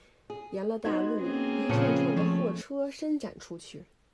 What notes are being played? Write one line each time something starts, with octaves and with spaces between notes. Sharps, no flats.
G#4
B3 D#4 F#4 C5 G#6
A#3 C4 C#4 G#4
A#2 C#3 F3 B3 C#7
F3 A3 A4 C#5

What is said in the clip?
沿了大路，一串串的货车伸展出去，